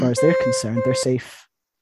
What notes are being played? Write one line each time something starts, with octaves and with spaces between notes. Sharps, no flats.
C5
C5